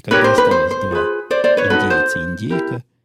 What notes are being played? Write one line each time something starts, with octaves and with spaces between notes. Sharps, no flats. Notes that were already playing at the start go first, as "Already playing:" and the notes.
D#4 G4 A#4 B4 C#5
C5
B4
C5
C5
F4 G#4 B4
C5 D5
C5 D5
B4 C#5
D#4 F#4 A4 B4
C5
E4 G4 A#4